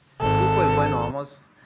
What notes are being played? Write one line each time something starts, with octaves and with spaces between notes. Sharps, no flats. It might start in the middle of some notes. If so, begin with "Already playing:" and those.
G#1 A4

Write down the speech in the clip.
Y pues bueno, vamos